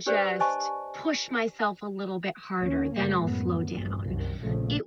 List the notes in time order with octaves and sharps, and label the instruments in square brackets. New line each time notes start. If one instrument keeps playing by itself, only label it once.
[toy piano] D4 G4 B4 C5 D5
C5 D#5 G#5 A5 C#6
[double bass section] D#2 C#4
F#1 C#3 G#3 A#3
F#2 A2 B3
A#1 E2 G2
C2 F#2 D#3
F1 A#1 A#2 C#3 F3 A3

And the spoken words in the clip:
just push myself a little bit harder, then I'll slow down. It